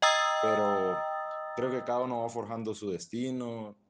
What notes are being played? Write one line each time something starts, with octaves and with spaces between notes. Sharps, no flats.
D#5 G5 A#5 D#6 E6 A6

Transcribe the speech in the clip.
Pero creo que cada uno va forjando su destino.